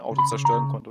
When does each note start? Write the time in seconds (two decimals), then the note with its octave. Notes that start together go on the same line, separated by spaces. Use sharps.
0.11 C#3
0.18 B5
0.32 C#3
0.45 A#5
0.53 C#3